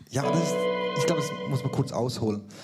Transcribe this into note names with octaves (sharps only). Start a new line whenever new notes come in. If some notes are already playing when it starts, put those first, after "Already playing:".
B1 D3 E4 B4 C6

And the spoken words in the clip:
Ja, das ist ich glaube, das muss man kurz ausholen.